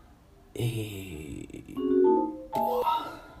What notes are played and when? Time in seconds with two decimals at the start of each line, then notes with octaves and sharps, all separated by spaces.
1.75 C4 C#4 F#4 G#4
1.91 F#4 A#4
2.04 A#3 D#4 E4 A5
2.17 C5
2.53 A#3 G4 D#5 E5 G#5 A5
2.67 B4 C5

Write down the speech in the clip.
y